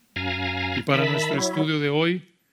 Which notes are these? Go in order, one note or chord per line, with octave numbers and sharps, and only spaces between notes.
F#2 F5 G#5 A#5
D#3 E5 A5 B5
F#3 E4